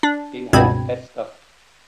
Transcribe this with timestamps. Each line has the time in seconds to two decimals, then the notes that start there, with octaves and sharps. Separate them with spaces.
0.03 D4
0.53 C#2 G2 B2 C4 B5 G#6